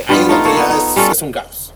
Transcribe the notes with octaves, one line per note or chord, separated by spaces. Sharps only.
G2 G3 B3 F4
A3 D#4 F4
A#3 A4 C#5
B3
D#4
G3 C#4 F4 A4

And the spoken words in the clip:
ahí es cuando ya es, es un caos.